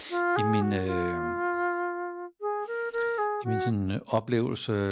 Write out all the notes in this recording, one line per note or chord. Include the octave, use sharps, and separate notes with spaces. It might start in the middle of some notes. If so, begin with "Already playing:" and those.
F4
G#4
F#4
F4
G#4
A#4
A#4
G#4
F#4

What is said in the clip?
i min, øh, i min sådan øh, oplevelse,